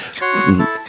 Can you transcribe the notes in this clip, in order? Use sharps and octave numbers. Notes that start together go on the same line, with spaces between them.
F#4 C#5 C6
E4 A4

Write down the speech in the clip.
Hum,